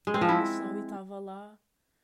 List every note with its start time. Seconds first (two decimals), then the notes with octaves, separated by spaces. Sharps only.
0.07 G#3
0.14 C4
0.21 F3
0.29 E4